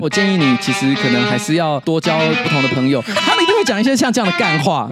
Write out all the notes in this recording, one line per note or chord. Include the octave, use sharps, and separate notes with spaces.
G#3
G3
G3
G#3
A3
A#3
B3
E4
E4
F4
G4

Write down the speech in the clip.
我建议你其实可能还是要多交不同的朋友。他们一定会讲一些像这样的干话。